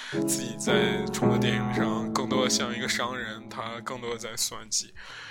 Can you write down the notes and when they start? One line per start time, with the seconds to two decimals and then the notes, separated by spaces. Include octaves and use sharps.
0.12 C#3 E3 G#3 C#4 E4
0.67 C#2 C#3 F#3 A3
1.22 C#2 B2 G#3
1.76 A2 E3 A3
2.31 A2 G#3 C#4 E4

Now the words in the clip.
自己在冲的电影上更多的像一个商人，他更多的在算计。